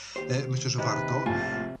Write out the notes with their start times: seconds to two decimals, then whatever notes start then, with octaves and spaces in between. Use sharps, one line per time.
0.16 D#2 G4 C5
0.78 C3 D#4 B4
1.26 A#1 A2 A3 F4 G#5 A5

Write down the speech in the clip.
E, myślę, że warto,